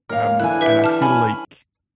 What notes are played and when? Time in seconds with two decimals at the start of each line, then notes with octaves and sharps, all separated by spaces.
0.09 D#2 C#4 A#4 F5
0.40 D3 E3 E4 G#5 F#6
0.61 G4 B4 E5
0.84 A5 F6
1.02 C#4 G#5 B5